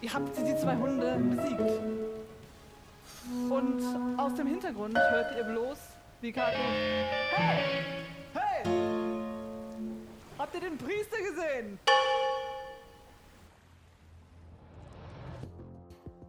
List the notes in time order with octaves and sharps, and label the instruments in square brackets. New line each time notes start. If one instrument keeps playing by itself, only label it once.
[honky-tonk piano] C#3
D#4
E3
C#5
E4
B2
E5
A3
[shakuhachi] B3
[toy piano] C#5 D#5 F5 [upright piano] F#6
[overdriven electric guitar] D2 E5
C5 G#5
D5
D#3 E3
C#4
[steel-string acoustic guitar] A3 F4 C#5 D#5
[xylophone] A#4 C5 G#5 C#6 A6 F#7